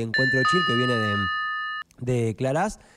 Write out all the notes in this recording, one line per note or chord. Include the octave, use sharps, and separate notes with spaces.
A6
D#6